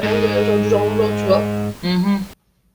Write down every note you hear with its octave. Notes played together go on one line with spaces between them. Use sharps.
G#2 G#3